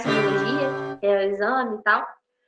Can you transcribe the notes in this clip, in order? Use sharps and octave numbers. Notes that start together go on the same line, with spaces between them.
A2 C#3 G4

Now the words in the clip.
semiologia, que é o exame e tal,